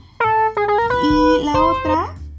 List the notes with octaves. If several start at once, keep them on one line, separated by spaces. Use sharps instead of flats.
A#4
A4
G#4
G#4
A#4
B4
C5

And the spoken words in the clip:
Y la otra,